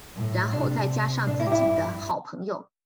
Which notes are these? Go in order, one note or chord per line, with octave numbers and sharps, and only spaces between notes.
A2
C3 D4
A2 D4
E4
G4
E4
G2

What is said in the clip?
然后再加上自己的好朋友。